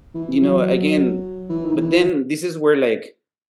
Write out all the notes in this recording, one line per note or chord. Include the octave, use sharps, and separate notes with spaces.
E3
F#3
E3
D#3
E3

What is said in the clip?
you know, again, but then this is where like